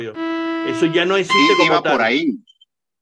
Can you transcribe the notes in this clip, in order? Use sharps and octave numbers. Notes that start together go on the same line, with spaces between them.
E4
C6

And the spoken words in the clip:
yo. Eso ya no existe como iba por ahí.